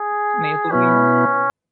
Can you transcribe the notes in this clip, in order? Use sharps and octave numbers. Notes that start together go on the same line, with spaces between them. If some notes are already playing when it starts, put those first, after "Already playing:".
Already playing: G#4
B2 B3 C#4 E4 B4